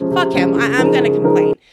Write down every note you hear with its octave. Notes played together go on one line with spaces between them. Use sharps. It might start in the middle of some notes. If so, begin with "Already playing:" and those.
Already playing: C3 F3 G#3 C#4
C3
F3 G#3 C#4
C#3
F3 G#3 D#4 A#4
C#3
F3 G#3 D#4 A#4